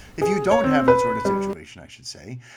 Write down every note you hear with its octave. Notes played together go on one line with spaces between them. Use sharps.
G#4
C#5
C4
B4
G3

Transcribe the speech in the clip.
if you don't have that sort of situation i should say